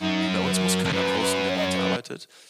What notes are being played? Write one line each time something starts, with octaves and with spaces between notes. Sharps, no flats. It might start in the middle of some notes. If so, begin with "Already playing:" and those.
Already playing: F#2 D#4
A#4
B4
A#4
F2
F#2 B4
B4
C#5
D#5
C#5
B4